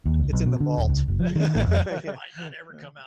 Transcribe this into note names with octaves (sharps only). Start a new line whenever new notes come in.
D#2
C#2
B1
B2
D3
D#1
C#2
F#1
F3
D#3
A1
F2